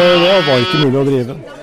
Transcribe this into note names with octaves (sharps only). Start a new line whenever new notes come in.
F#3
D#3
F#3